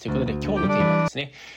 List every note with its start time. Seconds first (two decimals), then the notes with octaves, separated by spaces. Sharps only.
0.08 D2
0.26 D2
0.44 D3
0.56 G4 G5
0.63 G3
0.69 D4 D5
0.80 E3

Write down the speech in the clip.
ということで、今日のテーマはですね、